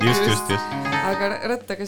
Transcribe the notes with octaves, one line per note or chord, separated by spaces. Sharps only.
G#4
G#3 F#4
G#3
D#4
C#3
G#4
D#4 A4
D#4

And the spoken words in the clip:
just, just, just. aga rattaga